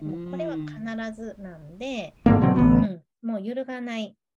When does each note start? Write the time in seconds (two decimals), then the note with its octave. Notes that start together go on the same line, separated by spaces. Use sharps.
2.26 G#2 D3 A#3
2.41 B2 D3 F#3 C4
2.56 A1 B3